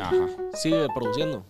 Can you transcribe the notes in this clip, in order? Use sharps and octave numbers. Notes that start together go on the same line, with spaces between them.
F#4
F#4
D#5
D5
A5
B4
C5